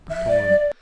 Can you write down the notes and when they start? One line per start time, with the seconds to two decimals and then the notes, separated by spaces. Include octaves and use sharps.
0.10 E5
0.28 D5